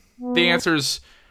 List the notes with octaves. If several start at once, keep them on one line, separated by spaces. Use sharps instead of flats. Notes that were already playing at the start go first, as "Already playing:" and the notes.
B3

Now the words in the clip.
The answer's